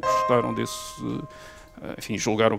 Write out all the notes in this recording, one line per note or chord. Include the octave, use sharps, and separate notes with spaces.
C5 D#5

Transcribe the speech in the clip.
gostaram desse enfim, julgaram